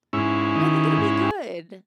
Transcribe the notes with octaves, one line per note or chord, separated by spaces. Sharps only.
G#2 C#4 E4
D#3
G#2